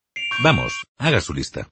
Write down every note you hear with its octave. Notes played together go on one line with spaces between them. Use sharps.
C7 D7 F7
C#6 G6 D7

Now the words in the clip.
Vamos, haga su lista.